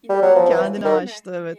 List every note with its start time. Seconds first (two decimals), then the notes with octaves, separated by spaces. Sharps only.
0.09 G3
0.22 F#3
0.36 F3
0.50 E3
0.85 D#3